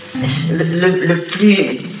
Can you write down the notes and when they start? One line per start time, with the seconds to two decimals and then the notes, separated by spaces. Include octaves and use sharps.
0.15 C4
0.22 C3
0.28 D3
0.35 E3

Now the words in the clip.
le plus